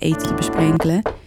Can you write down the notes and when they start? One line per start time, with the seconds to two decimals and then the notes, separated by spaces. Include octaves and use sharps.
0.12 A2 D4
0.27 B2
0.41 B2
0.55 G#3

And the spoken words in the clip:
eten te besprenkelen,